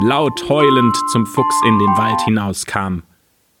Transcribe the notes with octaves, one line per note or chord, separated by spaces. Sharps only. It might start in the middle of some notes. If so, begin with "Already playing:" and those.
Already playing: A5 C6
D4
F4
D4 C6 E6
D4
D4
D4 A5 C6
C6
D4 B5 D6
C6
G4 G5 B5
B3 F5 A5